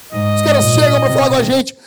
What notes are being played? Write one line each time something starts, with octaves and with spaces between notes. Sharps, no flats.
G#2 D#5
A#2
C3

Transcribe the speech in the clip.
Os caras chegam para falar com a gente.